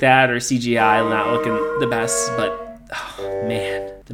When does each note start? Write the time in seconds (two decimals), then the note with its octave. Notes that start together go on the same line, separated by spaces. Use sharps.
0.76 G3 D#4 A#4 D#5 C6
2.00 A#3 C#5 E5
3.18 G2